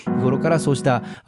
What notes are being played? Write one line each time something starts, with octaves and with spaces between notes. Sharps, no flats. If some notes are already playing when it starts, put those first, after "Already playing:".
G#2 D#3 F#3 B3